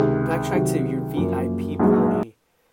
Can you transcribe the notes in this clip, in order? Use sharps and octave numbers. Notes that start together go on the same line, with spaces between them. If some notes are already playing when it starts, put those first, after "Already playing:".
Already playing: C#2 C3 D#3
C3 D#3 F#3
F#1 F#2 F3 A#3
A#1 G#2 F#3